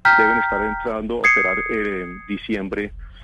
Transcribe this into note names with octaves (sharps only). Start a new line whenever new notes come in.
G5 A#5 F6 G6 B6
D#6 G#6 C7 C#7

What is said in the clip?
deben estar entrando a operar en diciembre